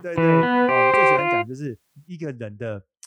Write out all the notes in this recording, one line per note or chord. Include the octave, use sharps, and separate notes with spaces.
E3 B4
B3
G4 C5
G4
F4